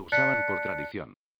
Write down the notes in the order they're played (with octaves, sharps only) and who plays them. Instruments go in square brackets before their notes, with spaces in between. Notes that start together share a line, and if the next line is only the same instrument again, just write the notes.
[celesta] D5 A5 F#6 A6 B6 C#7